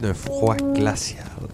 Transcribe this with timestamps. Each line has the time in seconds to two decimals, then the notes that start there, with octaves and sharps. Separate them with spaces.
0.24 C#4
0.54 C#4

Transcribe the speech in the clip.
d'un froid glacial,